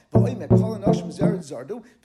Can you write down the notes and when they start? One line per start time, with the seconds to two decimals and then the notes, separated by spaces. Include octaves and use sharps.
0.15 A#2 F#3 A3
0.51 A#2 F#3 A3
0.86 D3 F3 A3
1.21 D3 F3 A3